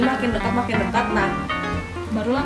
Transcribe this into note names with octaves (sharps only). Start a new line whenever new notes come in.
A3 C#4
G3
F#3 E4 F4 G4
G#3 A3 C4 A#4 C5 D#5
D#3 G3 A#3 C#4 D4 G4
F2 B2 D4 C#5 D#5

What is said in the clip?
gitu. makin dekat makin dekat. Nah barulah